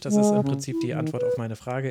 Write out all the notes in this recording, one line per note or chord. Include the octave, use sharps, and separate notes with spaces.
G#3
C#3
E4
D#3
B4